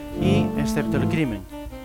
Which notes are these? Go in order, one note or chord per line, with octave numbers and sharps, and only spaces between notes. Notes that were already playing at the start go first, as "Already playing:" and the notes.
G2 D3 F3 A3
A3
G#2 E3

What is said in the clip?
y excepto el crimen.